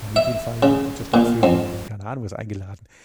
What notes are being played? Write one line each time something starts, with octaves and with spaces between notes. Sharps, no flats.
E5
C#3
A#2
F2